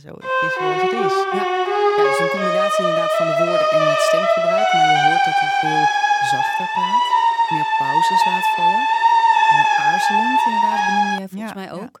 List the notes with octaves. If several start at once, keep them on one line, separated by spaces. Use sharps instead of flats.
C5
F#4
G4
F#4
G#4
C#5
D#5
E5
D#5
E5
F#5
G5
G#5
A5
B5
A#5
A5
A#5
A5
A5
A#5
A5
G#5
A5
A#5
G#5